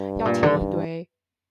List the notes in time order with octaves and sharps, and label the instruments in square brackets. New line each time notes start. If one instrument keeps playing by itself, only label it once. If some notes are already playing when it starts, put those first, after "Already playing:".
Already playing: [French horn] G2
[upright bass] A2
A#2
D3
D#3